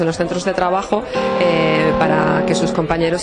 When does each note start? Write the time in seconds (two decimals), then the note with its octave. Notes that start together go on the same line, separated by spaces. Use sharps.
1.15 G3 A#3 G4 C5
2.03 F#3